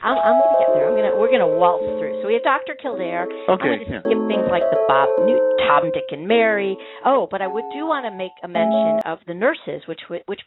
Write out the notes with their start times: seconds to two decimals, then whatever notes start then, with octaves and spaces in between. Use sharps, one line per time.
0.11 E5 G#5
0.26 E5 G#5
0.39 C#5 E5
0.54 C5 D#5
0.68 D#4 F#4 A4 C5
0.81 A4
0.95 C5
1.10 A4 C#5
1.24 C5
1.38 C5
1.52 A4
1.66 A4
1.80 A3 D#4 G#4 C5
1.88 C#5
1.96 C5
2.92 C4 E4 G#4 C#5
3.06 D#5
3.20 A4 C#5
4.05 A3 C4 D#4 F#4 A4 C#5
4.33 C5 D#5
4.61 C#5 E5
4.75 A4 C#5
4.90 C5
5.04 A4
5.17 D#4 A4 C5
6.30 C4 E4 G#4 A4 C#5
7.42 C#4 G#4 F#5 A5
8.55 A3 C#4 G#4 E5 G#5
8.74 C#5 E5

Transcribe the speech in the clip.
I'm. I'm going to get there. I'm to. We're going to waltz through. So we have Dr. Kildare. Okay. I'm going to Yeah. skip things like the Bob Newt, Tom, Dick, and Mary. Oh, but I would do want to make a mention of the Nurses, which which